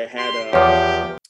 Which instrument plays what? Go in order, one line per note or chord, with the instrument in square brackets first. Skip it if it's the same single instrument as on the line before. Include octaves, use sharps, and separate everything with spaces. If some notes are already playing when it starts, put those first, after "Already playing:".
[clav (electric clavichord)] G4 [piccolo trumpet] C6
[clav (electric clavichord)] E2 F3 [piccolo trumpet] G4 [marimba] C#5 D6